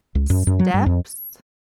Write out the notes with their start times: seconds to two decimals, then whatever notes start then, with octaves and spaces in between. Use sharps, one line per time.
0.15 C#2
0.30 F#2
0.47 F#2
0.59 F#3
0.74 G2
0.86 F2